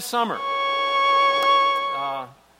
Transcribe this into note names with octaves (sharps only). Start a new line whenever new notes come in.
C#5 C#6